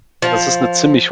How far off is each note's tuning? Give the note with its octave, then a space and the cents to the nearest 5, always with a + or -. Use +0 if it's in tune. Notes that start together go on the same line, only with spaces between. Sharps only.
F3 +5